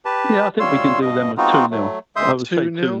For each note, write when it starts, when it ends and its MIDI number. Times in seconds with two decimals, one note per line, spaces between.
0.05 0.48 67
0.05 0.48 71
0.05 0.48 81
0.60 0.99 38
0.60 0.99 55
0.60 0.99 65
0.60 0.99 73
0.60 0.99 84
0.60 0.99 88
1.01 1.32 43
1.01 1.32 47
1.01 1.32 75
1.38 1.65 56
1.38 1.65 59
1.38 1.65 60
1.38 1.65 63
1.38 1.65 65
1.38 1.65 66
1.71 1.99 54
1.71 1.99 57
2.16 2.31 38
2.16 2.31 56
2.16 2.31 76
2.16 2.31 84
2.16 2.31 87
2.16 2.31 91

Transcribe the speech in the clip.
yeah, I think we can do them a 2 0. I would say 2 2-0?